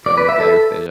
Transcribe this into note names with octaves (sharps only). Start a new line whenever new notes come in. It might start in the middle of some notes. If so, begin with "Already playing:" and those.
D5
B4
E5
A4